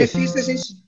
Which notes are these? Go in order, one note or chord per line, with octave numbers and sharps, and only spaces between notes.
F3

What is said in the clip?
difícil a gente,